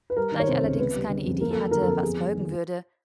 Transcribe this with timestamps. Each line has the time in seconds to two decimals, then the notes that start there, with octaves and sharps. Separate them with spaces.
0.10 B4
0.17 G3 A#4
0.32 D#3
0.40 C#5
0.47 C3 C5
0.63 C#2
0.79 B3 B4
0.95 G3
1.09 D3
1.26 F2
1.41 A#3 A#4
1.51 A4
1.56 F#3
1.71 D3 A#4
1.81 A4
1.87 F2
1.93 A4
2.03 B3 G#4
2.18 G3
2.33 D#3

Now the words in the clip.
Da ich allerdings keine Idee hatte, was folgen würde,